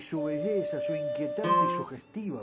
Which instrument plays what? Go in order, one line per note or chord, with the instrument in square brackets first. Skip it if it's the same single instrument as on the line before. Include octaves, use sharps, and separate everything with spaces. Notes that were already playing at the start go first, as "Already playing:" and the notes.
[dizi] D5
[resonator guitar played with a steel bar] F3 C5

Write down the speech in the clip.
su belleza, su inquietante y sugestiva